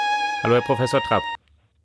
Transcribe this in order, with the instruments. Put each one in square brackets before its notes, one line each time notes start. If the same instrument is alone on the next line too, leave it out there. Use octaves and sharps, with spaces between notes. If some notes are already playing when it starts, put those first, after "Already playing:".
Already playing: [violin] G#5
A#5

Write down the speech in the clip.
Hallo, Herr Professor Trapp.